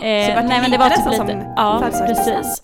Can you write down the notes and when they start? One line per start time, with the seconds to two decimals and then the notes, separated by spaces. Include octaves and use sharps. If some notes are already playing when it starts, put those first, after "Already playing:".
0.22 C2 B2 G3 F5
0.47 B5
0.71 G#5
0.96 C2 B2 G3 G5
1.69 D#2 D#3 G3
1.93 F5
2.18 G5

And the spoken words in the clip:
så Eh, vart nej men det var typ lite... som Ja, precis.